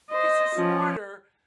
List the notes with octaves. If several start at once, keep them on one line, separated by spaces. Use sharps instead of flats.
C5 D#5
F3 C#4